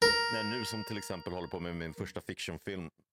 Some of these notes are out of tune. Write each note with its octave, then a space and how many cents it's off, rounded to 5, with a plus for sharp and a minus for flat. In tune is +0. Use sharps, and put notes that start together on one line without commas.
A#4 +5